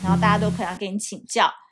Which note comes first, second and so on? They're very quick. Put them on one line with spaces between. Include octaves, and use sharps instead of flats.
F2 F3 C#3